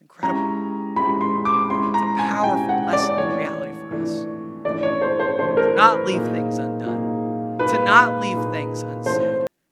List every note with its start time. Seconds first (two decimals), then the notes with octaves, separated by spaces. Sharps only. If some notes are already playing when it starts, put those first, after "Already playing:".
0.23 G#3 C#4 E4 G4 A#5
0.96 G#3 C#4 E4 G4 B5
1.21 C6
1.45 D6
1.70 G#3 C#4 E4 G4 C6
1.94 A#5
2.19 G#5
2.44 G#3 C#4 E4 G4 G5
2.69 F#5
2.93 D5
3.17 E3 A3 D4 C#5
3.91 E3 A3 D4
4.65 E3 A3 D4 D5
4.83 C#5
5.02 C5
5.20 C5
5.39 E3 A3 D4 C5
5.57 A#4
5.75 B4
6.12 A#2 F#3 A#3 D#4 G#4
6.85 A#2 F#3 A#3 D#4 G#4
7.59 A#2 F#3 A#3 D#4 G#4 B4
8.32 A#2 F#3 A#3 D#4 G#4
9.06 E3 A3 C4 C5